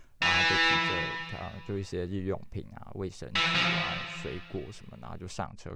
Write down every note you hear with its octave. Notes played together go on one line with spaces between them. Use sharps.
E3
E3
F3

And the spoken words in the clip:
然后他就提着他就一些日用品啊、卫生纸，然后水果什么，然后就上车。